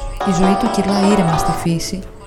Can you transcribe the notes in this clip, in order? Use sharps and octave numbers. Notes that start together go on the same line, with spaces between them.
G3 F#4 G#4
B3 F4 G4
G3 E4
D4 F4
F#4
D#4 F4
G3 E4 F#4
G#4
B3 F4 G4